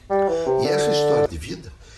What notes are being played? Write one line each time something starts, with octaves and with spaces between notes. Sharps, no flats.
G3
E3
C3
D3